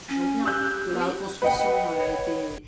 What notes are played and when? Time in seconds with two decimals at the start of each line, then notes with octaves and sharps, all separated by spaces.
0.09 C#4
0.45 G4 E6 F#6 G6
1.42 B4 D#5 F#5 G5
1.99 C#5